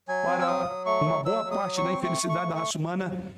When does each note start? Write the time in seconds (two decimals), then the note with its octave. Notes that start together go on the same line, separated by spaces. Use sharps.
0.08 F#3 G#5
0.27 C4
0.41 E6
0.47 F#3 D#6
0.67 F#3
0.86 A3 C#6
1.06 F#3
1.25 F#3 E6
1.45 F#3
1.51 D#6
1.64 F#3
1.78 C#6
1.83 C4
2.03 A3 C#6
2.23 A3
2.29 C#6
2.42 A3
2.55 C#6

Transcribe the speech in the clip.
para uma boa parte da infelicidade da raça humana